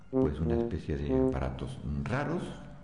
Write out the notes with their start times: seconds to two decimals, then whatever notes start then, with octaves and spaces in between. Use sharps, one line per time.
0.13 C3
0.45 A#2
1.09 C3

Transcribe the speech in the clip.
pues una especie de aparatos raros,